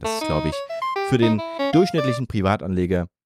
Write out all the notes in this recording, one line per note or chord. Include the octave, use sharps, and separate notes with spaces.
A3
D#4
C#5
E5
C6
G4
D#4
E4
C#4
F5
D5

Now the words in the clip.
Das ist, glaube ich, für den durchschnittlichen Privatanleger